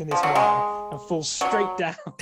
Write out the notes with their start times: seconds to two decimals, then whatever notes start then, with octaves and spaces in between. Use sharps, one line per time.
0.11 F3
0.23 F#3
0.35 G#3
1.41 F#3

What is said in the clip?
in this one and falls straight down.